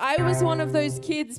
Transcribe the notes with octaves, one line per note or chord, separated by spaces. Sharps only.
C3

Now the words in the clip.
I was one of those kids